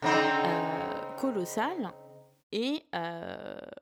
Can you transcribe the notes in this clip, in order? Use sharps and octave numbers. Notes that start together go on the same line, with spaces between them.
C#3 C4 D#4